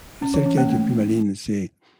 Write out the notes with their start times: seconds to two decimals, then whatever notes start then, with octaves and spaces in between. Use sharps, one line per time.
0.22 C#4
0.34 E3
0.46 C#4
0.58 A#3
0.69 A3